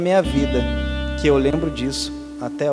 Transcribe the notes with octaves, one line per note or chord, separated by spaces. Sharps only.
C2 A#3 C4 D4